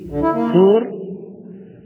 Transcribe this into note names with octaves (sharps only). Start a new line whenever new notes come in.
D3
E4
A#3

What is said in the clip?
بسور.